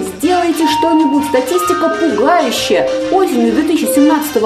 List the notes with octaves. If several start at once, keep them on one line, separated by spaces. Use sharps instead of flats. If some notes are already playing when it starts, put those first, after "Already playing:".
A#5
D#6
G6
G#4
C#6
C5
C5
D#4
E4
C5